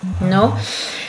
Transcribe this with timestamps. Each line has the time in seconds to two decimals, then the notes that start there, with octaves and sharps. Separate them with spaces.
0.03 F#3
0.13 F2
0.22 D3
0.32 C#3
0.42 G#2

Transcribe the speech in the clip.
¿no?